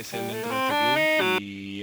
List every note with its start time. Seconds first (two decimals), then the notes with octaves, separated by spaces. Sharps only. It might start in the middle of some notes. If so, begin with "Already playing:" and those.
0.13 G3
0.32 A3
0.44 A#3
0.51 C4
0.70 D4
0.96 D#4
1.21 F#3